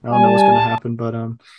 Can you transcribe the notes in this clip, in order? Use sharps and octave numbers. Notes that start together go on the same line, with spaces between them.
G3 G#5
A5
G#5
A5